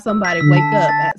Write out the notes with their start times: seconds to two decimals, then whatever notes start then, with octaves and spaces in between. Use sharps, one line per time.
0.09 E6
0.25 B6
0.41 D3 E6
0.56 A5
0.72 A5
0.89 A6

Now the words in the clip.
somebody wake up at